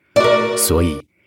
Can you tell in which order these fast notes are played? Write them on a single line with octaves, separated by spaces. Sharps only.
D5 F#4 A#4